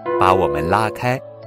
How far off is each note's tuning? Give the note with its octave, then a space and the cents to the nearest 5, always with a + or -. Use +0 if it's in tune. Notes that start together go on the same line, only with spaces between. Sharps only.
F4 +0 B4 +0 C6 +25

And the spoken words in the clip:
把我们拉开。